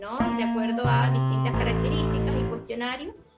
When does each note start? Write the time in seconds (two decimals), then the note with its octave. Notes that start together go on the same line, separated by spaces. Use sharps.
0.20 A#3
0.85 C3
1.54 A1